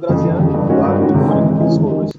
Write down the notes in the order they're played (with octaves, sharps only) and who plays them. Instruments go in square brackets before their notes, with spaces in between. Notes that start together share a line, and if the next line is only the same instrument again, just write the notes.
[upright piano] F2 C#3
F1
F2 C#3
G2
D#3 G#3 C#4 F#4
G2
D#3 G#3 C#4 F#4
C3
E3 G#3 C#4 E4
C3
E3 G#3 C#4 E4
F1
D#3 G#3